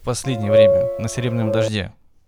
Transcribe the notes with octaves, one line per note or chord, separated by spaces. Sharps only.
F4
C#5
E5
C5
A2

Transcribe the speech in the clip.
последнее время, на «Серебряном дожде».